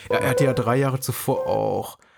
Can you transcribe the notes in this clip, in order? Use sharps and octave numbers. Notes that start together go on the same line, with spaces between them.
B4
C5
C5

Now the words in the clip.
Er, er hatte ja drei Jahre zuvor auch